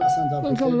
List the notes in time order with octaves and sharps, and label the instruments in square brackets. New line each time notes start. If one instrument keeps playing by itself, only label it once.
[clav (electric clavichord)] F#5